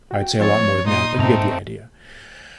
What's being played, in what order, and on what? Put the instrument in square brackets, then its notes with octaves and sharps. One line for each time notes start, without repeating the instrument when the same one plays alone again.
[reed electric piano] F#4 G5
[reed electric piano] F3 C4 A6 [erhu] C#5
[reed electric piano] A#2 A#3 [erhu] D#4 [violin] C6 D#6
[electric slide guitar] G#2 A#5 [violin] A3 C4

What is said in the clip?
I'd say a lot more than that, but you get the idea.